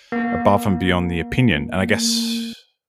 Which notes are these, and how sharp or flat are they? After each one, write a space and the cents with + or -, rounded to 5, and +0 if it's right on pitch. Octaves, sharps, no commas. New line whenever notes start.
A#3 +30
A#3 -25